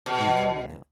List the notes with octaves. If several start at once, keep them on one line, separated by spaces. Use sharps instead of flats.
B2